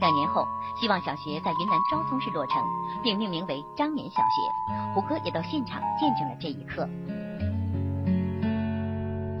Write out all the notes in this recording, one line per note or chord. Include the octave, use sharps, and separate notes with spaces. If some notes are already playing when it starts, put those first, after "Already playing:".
B5 C#6
B5
C6
B5 C#6
A#5 C6
A5 B5
G#5 A#5
G5 A5